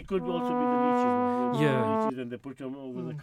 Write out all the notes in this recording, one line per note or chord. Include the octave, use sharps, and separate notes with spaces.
B3
A3